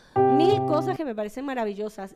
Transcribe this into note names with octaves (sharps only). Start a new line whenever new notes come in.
C3 G4
C3